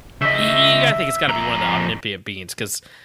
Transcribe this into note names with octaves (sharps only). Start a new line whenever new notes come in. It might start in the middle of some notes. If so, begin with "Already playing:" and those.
C#3 D#5 E5
F2 A#5